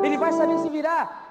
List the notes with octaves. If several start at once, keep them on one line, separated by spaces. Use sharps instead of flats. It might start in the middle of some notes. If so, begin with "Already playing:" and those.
Already playing: D2 D3 G3 G4
E4